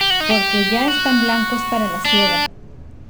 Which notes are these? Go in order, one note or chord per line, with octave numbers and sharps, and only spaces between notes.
G4
F#4
D#4
G4
F#4
D4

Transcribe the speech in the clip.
porque ya están blancos para la siega.